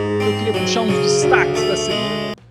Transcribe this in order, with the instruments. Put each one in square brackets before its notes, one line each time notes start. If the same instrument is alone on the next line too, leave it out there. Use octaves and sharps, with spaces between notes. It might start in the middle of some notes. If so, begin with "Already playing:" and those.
Already playing: [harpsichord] G#2
C4
F#3
C#3
D2
A3
G#3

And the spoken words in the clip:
eu queria puxar uns destaques da semana